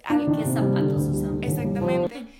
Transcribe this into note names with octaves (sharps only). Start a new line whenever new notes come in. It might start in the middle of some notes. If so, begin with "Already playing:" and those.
D4
D#3
C3
G3
D3
D2
G3
D3
D#2
G3
F3